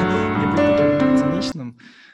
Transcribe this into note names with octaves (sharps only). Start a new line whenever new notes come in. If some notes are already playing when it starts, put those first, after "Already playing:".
Already playing: G2 F#3 A3
A3
G2
D4
D3
C4
C4